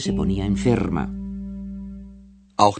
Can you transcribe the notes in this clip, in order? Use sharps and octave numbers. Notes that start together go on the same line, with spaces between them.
A#1 G3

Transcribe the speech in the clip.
se ponía enferma. Auch